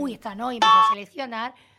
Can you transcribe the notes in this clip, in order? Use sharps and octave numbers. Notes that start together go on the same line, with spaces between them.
A4 C#6